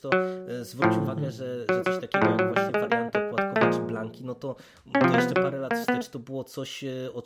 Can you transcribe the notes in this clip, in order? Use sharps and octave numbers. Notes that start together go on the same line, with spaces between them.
F#3
A2 F3
F#3
F#3
G3
A2 F3 G#3
F#3
G3
G#3
A#3
G#3
G3
A3
A#2 F3 G#3
C#4
C3 F3 C4
A#3
B3
F#3
A#3
B3